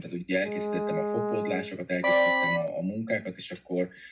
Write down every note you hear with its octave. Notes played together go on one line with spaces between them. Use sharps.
G#3
C4 D5 B5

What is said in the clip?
Tehát ugye elkészítettem a fogpótlásokat, elkészítettem a, a munkákat, és akkor